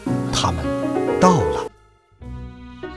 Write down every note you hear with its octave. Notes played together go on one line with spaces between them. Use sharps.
C#2 B2 F#3 C#4
C#4
C#4 D#4
F#4 G#4
G#4 A#4
A4 B4
A4 B4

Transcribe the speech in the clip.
他们到了。